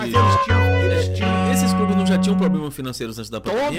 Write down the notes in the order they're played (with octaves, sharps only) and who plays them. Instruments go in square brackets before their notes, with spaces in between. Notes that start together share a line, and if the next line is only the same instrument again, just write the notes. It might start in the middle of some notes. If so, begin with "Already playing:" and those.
[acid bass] G2 [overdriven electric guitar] C#5 C6
[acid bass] F#2 [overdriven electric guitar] B4
[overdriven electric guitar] F#3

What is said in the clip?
Mas eles tinham. Eles é, tinham Esses clubes não já tinham problemas financeiros antes da pandemia?